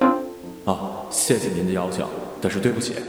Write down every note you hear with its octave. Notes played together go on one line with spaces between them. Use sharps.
C4 D4 F4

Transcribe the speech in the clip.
啊，谢谢您的邀请，但是对不起，